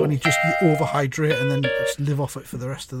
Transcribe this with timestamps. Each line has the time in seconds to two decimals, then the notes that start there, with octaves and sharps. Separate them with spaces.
0.25 D#5 F5 G5 E6
1.31 B4
1.64 A#4 C#5 D5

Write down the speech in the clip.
when you just you overhydrate and then just live off it for the rest of